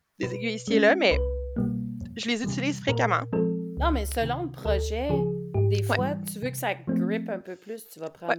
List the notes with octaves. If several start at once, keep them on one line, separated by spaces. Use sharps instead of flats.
B2 B4
G#3 C#4
C2 B4
B2 G3 A#3
F2
C3 E3 G3
A#2 A#4
F3 G#3 C4 A4
C#2
C3 D#3
D2 A4
C#3 F3 G#4
G#2 G4
E3 G3
C3
F3 A3 C4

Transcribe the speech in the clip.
des aiguilles ici et là, mais je les utilise fréquemment. Non, mais selon le projet, des Ouais. fois, tu veux que ça grippe un peu plus, tu vas prendre Ouais.